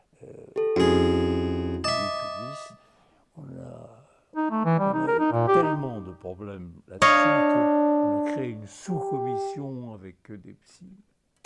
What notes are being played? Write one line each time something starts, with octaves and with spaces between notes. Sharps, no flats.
G4 A4
F2 C#4 E4 F#4 G#4
D#5 E5 A5 D6 D#6
D#4
A3
E3
G3
D#4
A#4
D#4
A#2
G4
D#4
D4 C#5 D#5 F5
G4